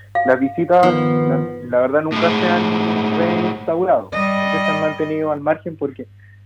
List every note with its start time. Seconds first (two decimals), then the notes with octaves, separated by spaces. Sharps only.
0.15 F5
0.83 D#3 F3 B3
2.12 A2 G#3
4.13 G3 D#5